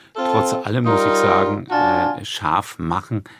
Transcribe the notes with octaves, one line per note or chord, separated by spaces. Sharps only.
C4 F4 A4
G3 D#4 F4 A#4
D4 F4 F#4 G#5 A5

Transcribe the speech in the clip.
Trotz allem muss ich sagen, äh, scharf machen